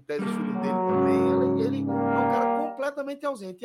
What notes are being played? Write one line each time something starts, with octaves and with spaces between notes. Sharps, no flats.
G3 A#3
F#3
G#2 C#3
G3 A#3